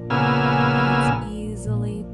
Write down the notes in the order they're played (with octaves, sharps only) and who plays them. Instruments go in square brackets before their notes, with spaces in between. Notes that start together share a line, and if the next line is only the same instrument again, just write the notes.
[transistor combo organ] C#3 A#3 B3 G#5 E6 F6